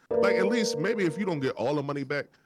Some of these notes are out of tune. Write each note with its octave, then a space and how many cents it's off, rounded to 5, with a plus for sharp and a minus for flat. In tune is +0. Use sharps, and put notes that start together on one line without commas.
A#3 -30 B4 -20 D5 +0